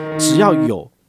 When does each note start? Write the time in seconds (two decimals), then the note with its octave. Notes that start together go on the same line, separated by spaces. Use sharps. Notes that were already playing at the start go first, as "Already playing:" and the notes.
Already playing: D#3 D#4 A#4
0.12 D#3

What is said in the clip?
只要有。